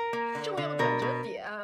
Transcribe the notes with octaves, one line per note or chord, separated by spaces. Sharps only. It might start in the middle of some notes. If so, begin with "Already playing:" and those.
Already playing: A#4
A#3
D3
D3
B2 A#4
B2